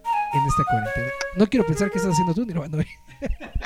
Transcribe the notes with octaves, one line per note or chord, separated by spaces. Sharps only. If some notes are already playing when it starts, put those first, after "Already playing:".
A#5
G#5
A#5
D#6
F#5
C#5
A#4
G#4
A#4
A#5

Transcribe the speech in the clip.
en esta cuarentena. No quiero pensar que estás haciendo tú, Nirvana, güey.